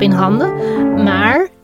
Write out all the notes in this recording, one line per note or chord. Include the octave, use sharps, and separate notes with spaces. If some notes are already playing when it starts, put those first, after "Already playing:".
Already playing: F#2 C#3 B3
F#3
D3
G4
A3
C#4
G2
G2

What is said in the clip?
in handen, maar